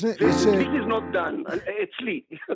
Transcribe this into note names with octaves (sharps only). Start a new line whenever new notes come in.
F2 D3 F3 C4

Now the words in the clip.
זה- יש this is not done, אצלי.